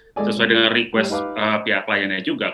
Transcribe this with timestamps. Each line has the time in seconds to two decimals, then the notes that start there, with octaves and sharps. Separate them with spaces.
0.16 G#1 G#3 A4 D5 G#5
0.37 C#2
0.92 A2 G3
1.10 D#4 G4 B4 F5 D6